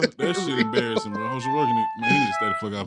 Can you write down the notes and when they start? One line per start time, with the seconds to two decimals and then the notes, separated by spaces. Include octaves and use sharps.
0.20 F#4
0.50 A4
0.81 A4
1.11 C5
1.41 A5
2.02 G#5
2.33 E5